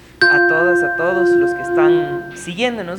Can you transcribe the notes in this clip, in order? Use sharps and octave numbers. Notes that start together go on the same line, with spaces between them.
F4 G6